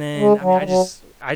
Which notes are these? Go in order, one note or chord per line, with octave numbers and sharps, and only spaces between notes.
G#3
F#3
G3
F#3